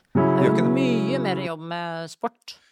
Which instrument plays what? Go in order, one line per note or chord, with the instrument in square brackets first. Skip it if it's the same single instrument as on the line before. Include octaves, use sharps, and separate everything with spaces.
[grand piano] C#3 F#3 C#4 E4